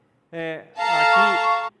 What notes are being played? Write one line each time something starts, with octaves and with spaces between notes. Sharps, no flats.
A4 F5 A5 A#5
C#6